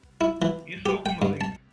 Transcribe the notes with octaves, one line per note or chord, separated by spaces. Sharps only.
E4
E3
G4
G5
G2
A5